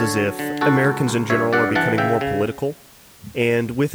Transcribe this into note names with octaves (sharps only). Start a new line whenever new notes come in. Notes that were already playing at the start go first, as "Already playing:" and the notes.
Already playing: D3 A4 C#5
F#3
D3
C#2 F#4 A4
C#2
C#2
G2 C#5 E5
G2 D5 F#5
E3 F#5 A5
C#3 E5 G5
C#3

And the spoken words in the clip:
as if Americans in general are becoming more political, and with